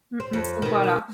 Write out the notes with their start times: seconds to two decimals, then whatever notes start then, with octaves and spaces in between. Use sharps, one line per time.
0.20 C4
0.33 F2
0.62 B2 D#3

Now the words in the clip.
Mm, mm. Donc voilà.